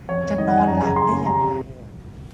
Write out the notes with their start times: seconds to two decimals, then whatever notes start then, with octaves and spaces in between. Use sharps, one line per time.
0.09 F2 C#5
0.23 F2
0.38 D#3 D#5
0.48 F#5
0.53 F2 G#5
0.67 F#2 A#5
0.77 G#5
0.82 C#3 A#5
0.96 C#3 C6
1.11 C#3
1.26 C3 A#5
1.41 C3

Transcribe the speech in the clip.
จะนอนหลับได้ยังไง